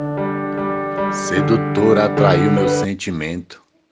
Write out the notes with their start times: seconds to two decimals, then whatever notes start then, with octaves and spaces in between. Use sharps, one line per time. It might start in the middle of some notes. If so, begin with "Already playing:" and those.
Already playing: D3 D4
0.17 G3
0.58 G3
0.98 G3
1.36 D3
1.77 G3
2.17 D3
2.57 B4